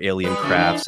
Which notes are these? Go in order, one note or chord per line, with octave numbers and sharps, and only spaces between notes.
G3 B4
C#3 A3 F#4
E3 D4 D#4